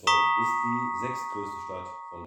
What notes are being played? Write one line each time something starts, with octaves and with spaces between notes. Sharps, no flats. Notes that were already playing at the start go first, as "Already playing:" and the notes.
A#5 C#6 D#6 B6